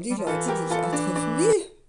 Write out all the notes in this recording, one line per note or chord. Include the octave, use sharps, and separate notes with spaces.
G3
F3
E3 F4 A4
G4 A#4
F4 A4
D4
D4